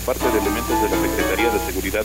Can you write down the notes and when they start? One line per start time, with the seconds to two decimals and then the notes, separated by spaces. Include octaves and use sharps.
0.20 F#2 D4 E4 F#4 D#5 A5
0.44 D#4 G4
0.68 E4 B4 A5
0.92 D#3 G3 C#4 E4 A4 C5
1.19 D#4 F#4 G4 C#5 D5
1.38 E4 A#4 G#5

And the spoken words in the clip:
parte de elementos de la Secretaría de Seguridad